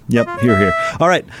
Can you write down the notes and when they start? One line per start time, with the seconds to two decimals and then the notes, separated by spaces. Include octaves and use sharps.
0.16 D#5
0.27 F4
0.37 C#5
0.48 E5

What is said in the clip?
Yep, here, here. All right,